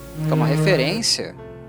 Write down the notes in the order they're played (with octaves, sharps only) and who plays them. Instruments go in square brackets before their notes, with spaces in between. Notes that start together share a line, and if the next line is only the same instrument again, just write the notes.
[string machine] D#3